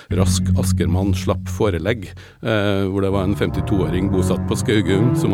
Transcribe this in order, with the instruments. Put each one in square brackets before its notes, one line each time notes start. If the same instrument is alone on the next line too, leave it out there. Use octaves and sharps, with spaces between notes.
[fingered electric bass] F1 F#2
[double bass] D2
A#1 D#2
F#1
F#2
G#2 C3
D3 E3